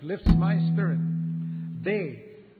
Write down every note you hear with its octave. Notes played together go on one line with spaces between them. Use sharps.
E3 B3